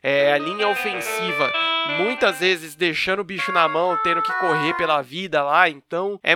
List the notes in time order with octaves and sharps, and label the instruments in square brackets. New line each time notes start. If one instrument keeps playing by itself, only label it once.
[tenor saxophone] A2
D#5
C4
B3
A#2
A3
D5
E4
D4
C4
[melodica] C#5 F5
A4
F#4 B4
F4